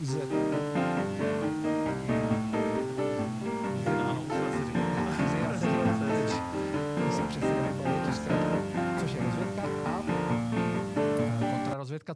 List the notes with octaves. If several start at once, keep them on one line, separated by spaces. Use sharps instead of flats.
C3
D#3 G3 A#3 D#4
D3
F3 C4 F4
G2
D3 A3 D4
D#3
A#3 D#4
C2
A#2 A3 D#4
A2
G3 A#3 D#4 A4
C3
G3 D4 A4
A2
G3 A#3
G2
D#3 G3 A#3 F4
D#3
G3 C4 F4 A4
D#2
D3 F3 A#3
D#2
D3 F3 A3
A#2
F3 A3 C4
A2
A3 D#4 A4
F2
D#3 G3
D3
F3 A#3
D2
C3 G3 C4 D#4
G2
F3 C4 G4
D2
D3 F3 A#3 D#4
G2
F3 C4 F4
C2
A#2 F3
G2
D3 G3
D#2
D3 F3 A#3
A#2
F3 A3
G2
D3 A3 D4 A4
A#2
G3 D4 G4